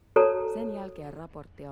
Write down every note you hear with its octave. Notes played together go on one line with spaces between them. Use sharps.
F#4 A4 C#5 D5 A5 A#5